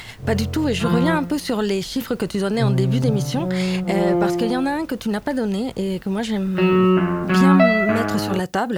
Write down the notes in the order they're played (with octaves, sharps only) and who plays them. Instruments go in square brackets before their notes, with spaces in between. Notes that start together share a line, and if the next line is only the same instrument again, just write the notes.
[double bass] F1
F3
C3
D3
F#3
F3
[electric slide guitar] F#3
F2
F#3
E5
G#2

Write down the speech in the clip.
Pas du tout, et je reviens un peu sur les chiffres que tu donnais en début d'émission, euh, parce qu'il y en a un que tu n'as pas donné et que moi j'aime bien mettre sur la table.